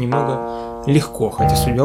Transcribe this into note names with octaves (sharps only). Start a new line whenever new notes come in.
A#2
C#2 F#2 D3 G5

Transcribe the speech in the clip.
немного легко, хотя судьба